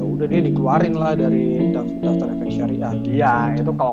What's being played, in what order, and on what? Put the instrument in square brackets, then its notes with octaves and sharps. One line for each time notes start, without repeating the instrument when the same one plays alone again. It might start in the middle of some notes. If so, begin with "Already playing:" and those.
Already playing: [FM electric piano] D3 G3 A#3 C#4 E4
D3 G3 A#3 C#4 E4
E3 A3 E4
E3 A3 E4
F3 A#3 C#4 E4
F3 A#3 C#4 E4
A#2 A3 C#4
A#2 A3 C#4
D3 A3 D4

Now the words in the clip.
udah dia dikeluarin lah dari daftar, daftar efek syariah. gitu Iya, aja. itu kalau